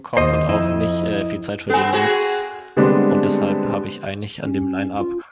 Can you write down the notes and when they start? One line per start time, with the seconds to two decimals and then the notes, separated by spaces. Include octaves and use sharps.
0.17 D#2 C5 D#5
0.49 F2 E4 D#5
1.69 B3 C4 A4 G#5
1.92 C4 F#4 G#4
2.77 D3 G3 G#3 B3 C4 D4
4.45 C#4
4.99 F4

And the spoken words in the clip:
kommt und auch nicht äh, viel Zeit verlieren wird. Und deshalb habe ich eigentlich an dem Line-Up,